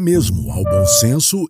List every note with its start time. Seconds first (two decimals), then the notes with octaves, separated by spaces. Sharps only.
0.14 E1 A2
0.65 D5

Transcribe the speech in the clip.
mesmo ao bom senso